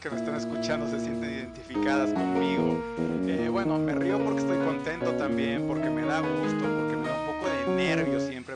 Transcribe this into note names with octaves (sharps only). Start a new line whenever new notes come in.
A#2 E4
E4
G#2 D#4
E4
F#2 F#3 F#4
A#3 A#4
E2
E2
E2
F#2
A#2
D#3
C#3
B4
A#3 A#4
C#5
B3 B4
B2 C#4 C#5
G#2
A#2
D#3
E5
D#3 D#4 D#5
C#4 C#5
B3 B4
G#3 G#4
A#3 A#4
D#4 D#5
C#4 C#5
F#3
E3
C#3